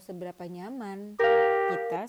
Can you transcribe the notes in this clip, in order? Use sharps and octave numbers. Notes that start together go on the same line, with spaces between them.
G4 A#4 F5